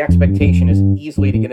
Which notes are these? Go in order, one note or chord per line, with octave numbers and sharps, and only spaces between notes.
F2
G2
G2
F2
G2
G2
A2